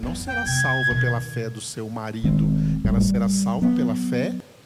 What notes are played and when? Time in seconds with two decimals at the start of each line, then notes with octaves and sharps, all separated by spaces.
0.03 F2 B3
0.27 G5
0.46 C3 G#6
0.90 B2 D#3
2.24 D#1 D#3 G#3 C4
2.84 G#1 A2 G3 A3
3.10 G3
3.59 F#3 B3